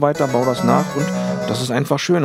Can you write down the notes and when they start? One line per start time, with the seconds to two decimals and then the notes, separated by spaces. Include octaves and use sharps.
0.15 E3 B4
0.29 C#3 C#5
0.42 C#2 E5
0.57 F#3 E5
0.68 D3 E5
0.78 D5
0.85 D2 C#5
0.99 F#3 B4
1.13 B2
1.28 C#2
1.42 F#3